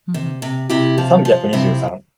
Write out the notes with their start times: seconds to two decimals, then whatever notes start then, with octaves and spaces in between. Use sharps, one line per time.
0.14 C3
0.42 C3
0.70 C3 E4 G4
0.98 F3
1.25 F3
1.53 C3 C4 E4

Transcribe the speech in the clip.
うんうん323。